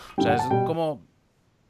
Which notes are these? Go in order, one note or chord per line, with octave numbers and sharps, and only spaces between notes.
G2 D3 G3 G5
F#5
A5
B2 G3 G5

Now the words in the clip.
o sea, es como